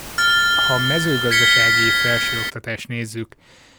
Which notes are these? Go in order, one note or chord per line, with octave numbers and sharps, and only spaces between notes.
F6 A6
G#6 B6 C#7 G7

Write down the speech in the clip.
Ha mezőgazdasági felsőoktatást nézzük,